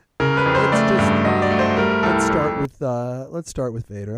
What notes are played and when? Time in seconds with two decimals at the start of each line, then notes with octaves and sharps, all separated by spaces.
0.20 C#3 A#4
0.37 B4
0.46 F2
0.55 C5
0.72 A3 D5
0.99 G2
1.25 F#3 D#5
1.42 D5
1.50 A3
1.59 C5
1.77 G3 A#4
2.03 C2 A4
2.30 F2